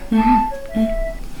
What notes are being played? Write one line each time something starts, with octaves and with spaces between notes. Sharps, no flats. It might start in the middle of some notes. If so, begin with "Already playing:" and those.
A5
C#5
E5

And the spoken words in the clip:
Mm. Mm.